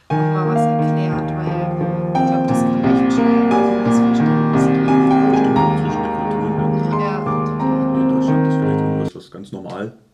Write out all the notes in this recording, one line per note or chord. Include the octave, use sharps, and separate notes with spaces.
D#3 G#5
A#3
F5
D#3
D#2
F3
F3
C4 G5
A#2
C2
A#3
G3 G#5
A#2
D#3
C2
C3 G#5
G5
G#3
G#5
D#2 A#5
D#3
G#3
D#2
G#3 C6
D#2 D6
C4 A#5
C4
D#3
G#2